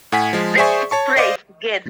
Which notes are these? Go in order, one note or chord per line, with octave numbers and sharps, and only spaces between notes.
A2 F#5 G#5 B6
F3 G#3 G#4
G#4 C5 D5 E5 G#5 C#6
C#5 A5 C#6
C5 D5 D#5 F5 D6